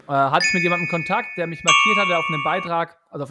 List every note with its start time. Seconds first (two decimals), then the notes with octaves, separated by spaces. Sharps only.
0.41 A6 C#7 D#7
1.68 C#6 D6 C#7 D7 E7 F7